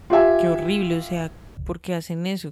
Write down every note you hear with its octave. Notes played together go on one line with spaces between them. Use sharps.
F4 G4 E5 G#5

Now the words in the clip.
Qué horrible, o sea, ¿por qué hacen eso?